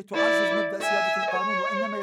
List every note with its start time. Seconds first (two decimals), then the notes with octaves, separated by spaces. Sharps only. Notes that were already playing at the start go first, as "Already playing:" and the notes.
0.14 E4 D5
0.81 E5 G#5
1.31 C#5